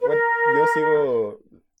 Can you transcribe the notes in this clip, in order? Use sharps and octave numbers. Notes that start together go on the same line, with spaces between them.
B4
A#4